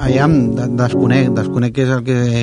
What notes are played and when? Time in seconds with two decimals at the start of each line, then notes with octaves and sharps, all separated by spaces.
0.05 F#2 C#3 F#3 C#4
0.90 F#2 C#3 F#3 C#4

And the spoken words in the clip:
Aviam, de, desconec, desconec què és el que,